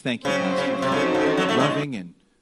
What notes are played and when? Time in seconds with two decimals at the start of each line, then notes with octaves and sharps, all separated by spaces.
0.25 C#3 F#3 C4 E4 C5
0.58 C#3
0.82 C3
0.92 C#3 C4 D#4 F#4 A4 C5
1.14 C#3
1.26 D#3
1.37 F#3
1.49 A3
1.60 G#3